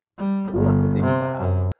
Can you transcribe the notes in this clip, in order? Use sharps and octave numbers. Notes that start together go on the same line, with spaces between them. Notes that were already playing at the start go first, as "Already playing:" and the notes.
G3
G1
C3
F#2